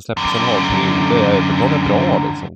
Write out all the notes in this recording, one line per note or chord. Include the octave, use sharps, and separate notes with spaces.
F#2 D3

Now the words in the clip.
släpper sen har de perioder. Everton är bra liksom.